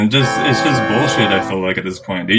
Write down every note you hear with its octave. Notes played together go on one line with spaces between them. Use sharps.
A2 E3 C4 C#5 G5